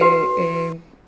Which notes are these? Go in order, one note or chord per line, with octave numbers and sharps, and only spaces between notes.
F#4 B4